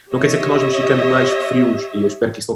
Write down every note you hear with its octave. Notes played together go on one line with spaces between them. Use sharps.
G4 C#5 D#5 E5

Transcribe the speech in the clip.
Não quer dizer que nós vamos ficando mais frios, e eu espero que isso não